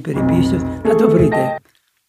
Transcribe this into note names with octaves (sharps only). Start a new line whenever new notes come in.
F1 B1 F2
A3 G#4 A4
D#5 G5 A5 A#6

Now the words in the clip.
περί πίστεως, θα το βρείτε.